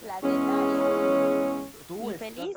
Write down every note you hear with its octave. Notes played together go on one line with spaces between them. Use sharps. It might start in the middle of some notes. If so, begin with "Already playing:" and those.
E2 G#3 C#4